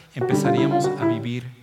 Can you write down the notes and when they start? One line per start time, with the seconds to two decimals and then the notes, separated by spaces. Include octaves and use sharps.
0.21 F#4
0.30 F#2 D3 G3 G4
0.45 F4
0.57 E4
0.71 F4
0.84 F#4
1.02 E4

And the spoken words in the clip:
empezaríamos a vivir